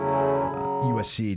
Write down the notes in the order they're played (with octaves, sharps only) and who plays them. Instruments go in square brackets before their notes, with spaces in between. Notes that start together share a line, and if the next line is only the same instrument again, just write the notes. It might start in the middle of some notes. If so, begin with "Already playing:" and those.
Already playing: [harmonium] E2 C#3 F#3 A3 C#4 E4
C#3 F#3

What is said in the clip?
uh, USC.